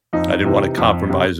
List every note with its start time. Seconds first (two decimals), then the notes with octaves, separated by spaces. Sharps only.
0.13 F2 D#4
0.45 C3 E3
0.77 F2
1.10 C3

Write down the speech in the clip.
I didn't want to compromise